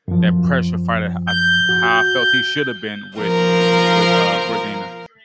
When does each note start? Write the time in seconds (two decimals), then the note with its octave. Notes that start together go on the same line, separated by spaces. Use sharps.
0.08 F#2 F3
1.27 G6
1.69 F#4
3.18 F3 A#4